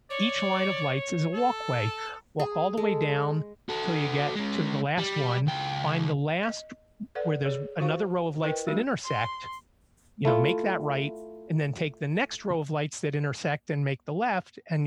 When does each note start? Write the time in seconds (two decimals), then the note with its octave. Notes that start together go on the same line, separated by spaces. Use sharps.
0.10 C#5 D5
1.34 A4
2.40 G#4
2.77 G#3 A4
3.69 F#4 A4
4.35 G#3 C#4
4.98 G3
5.47 C#2 G5
6.43 D#5
7.15 A4 B4 D5 F#5
7.43 G#4 C#5
7.80 F4 F#4 C5 F5 C#6
8.42 E4 A#4 B4 D#5 G5
8.67 G3 A3 D4 F#4
9.05 C6
10.25 A3 E4 F4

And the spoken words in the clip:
"Each line of lights is a walkway. Walk all the way down till you get to the last one. Find the last where there's another row of lights that intersect. You know, make that right, and then take the next row of lights that intersect and make the left and